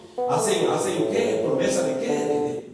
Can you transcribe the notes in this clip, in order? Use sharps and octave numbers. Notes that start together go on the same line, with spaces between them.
B3
A3
B2
G2
A2
G2
A2
C3
D3
D3